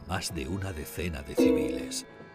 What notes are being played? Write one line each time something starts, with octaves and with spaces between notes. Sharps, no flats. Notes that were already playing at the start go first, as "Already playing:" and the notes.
C4 D#4 E4 A#4 B4 C#5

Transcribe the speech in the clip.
más de una decena de civiles,